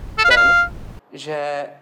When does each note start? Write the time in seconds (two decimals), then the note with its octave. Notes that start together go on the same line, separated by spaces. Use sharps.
0.18 A4
0.24 F5
0.30 B4
0.36 F5